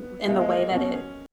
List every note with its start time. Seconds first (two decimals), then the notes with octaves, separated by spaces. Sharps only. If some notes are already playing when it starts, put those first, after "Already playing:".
Already playing: B3
0.25 B2 G#3 A#3 E4
0.41 G#3
0.49 A#3
0.71 B2 F#3 C#4 F#4
0.93 C#4